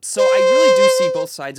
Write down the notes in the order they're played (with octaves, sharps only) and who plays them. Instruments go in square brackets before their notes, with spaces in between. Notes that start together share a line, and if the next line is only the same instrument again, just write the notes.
[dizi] C5